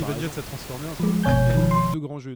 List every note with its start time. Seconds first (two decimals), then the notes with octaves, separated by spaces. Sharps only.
1.00 F3 G#3
1.23 G1 B2 C#5 G#5 G6
1.54 D#3 F3
1.71 C6